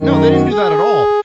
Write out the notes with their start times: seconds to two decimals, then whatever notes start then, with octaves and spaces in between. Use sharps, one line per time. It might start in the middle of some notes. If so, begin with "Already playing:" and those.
Already playing: F#2 D#3
0.10 A#4
0.30 F#4
0.51 G#4